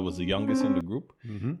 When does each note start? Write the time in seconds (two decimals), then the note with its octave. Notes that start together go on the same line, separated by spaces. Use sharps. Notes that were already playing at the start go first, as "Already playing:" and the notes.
Already playing: C#4
0.37 C#4
0.48 C4
0.61 C#4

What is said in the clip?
was the youngest in the group, mm-hmm.